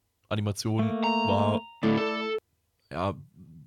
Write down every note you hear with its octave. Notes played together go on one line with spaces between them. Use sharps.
A3 A#3
A#5
D2 A2 A3 E4 D5
A4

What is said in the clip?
Animation war ja